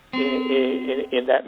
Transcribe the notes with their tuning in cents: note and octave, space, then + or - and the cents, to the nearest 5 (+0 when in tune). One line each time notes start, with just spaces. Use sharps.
C4 -35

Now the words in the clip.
in in, in that